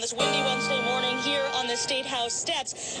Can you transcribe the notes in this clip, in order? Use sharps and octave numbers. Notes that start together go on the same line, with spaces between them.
D#3 G#3 D4 A#4 G5 D6